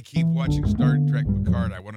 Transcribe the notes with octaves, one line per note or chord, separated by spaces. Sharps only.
E3
F#1 B1 D3 D4
C2 F#2 A2 G#3
D3 F3 A#3 B3
A#1 G2 G3
E2 A2 F3 F#3